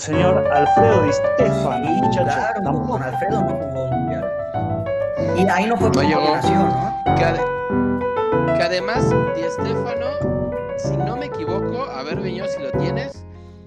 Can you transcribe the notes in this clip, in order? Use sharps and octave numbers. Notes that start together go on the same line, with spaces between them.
F#2 D3 A3 C#5
C#5
D5
G5
G5
A1 G2 F#3 D5
B4
C#5
D5
D2 C#3 G3 E5
F#5
G5
B1 A2 F#3 A5
G5
E2 D3 A3
G5
E2 C#3 E3 G3 G5
E5
C#5
E5
E5
E2 C#3 E3 F#5
E5
D5
E5
A1 G2 E3 F#5
E5
C#5
D5
G1 G2 E3 A3 C#5
B4
F#5
G1 F#2 C#3 F#3 A3
A5
G5
A5
F#2 E3 G3 G5
F#1 F#2 C#3 E3 F#5
B4
E2 B2 G3
B4
A4
E2 C#3 E3 B4
E5
B4
E1 D2 C#3 E3 G3 A4
B4
C#5
B4
F#2 C#3 G3 A4
B4
C#5
D5
F#1 E2 B2 F#3
B4
C#5
C#2 C#3 E3 G3 D5
F#5
B4
A4
A1 A2 E3 A4
B4
D2 C#3 F#3 A3
C#5
C#5
D2 C#3 F#3 A3 B4
C#5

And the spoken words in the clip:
señor Alfredo Di Stefano, sí, muchachos. claro, tampoco. con Alfredo no jugó un mundial. Y ahí no fue por nació, ¿no? Que, ade- que además, Di Stefano, si no me equivoco, a ver, Viño, si lo tienes,